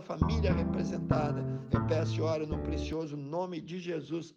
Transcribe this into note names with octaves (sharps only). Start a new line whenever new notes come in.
D#2
E3 G3 A3 C4
C3 A3
A2
D2